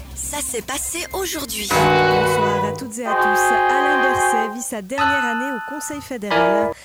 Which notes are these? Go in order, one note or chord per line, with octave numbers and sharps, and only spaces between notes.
G2 D#3 G#3 F#4 B4
F#4 G#4 C5 D#5 G5 G#5
A5 D#6 E6 F#6
E4 A#4 D5 G#5 B5